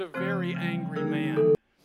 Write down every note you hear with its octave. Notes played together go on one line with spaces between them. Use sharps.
C#3 F3 A3 C4 C5
C#3 E3 G3
D3 G3 A#3 D#4 G#4 A#4
E3 G#3 B3 A4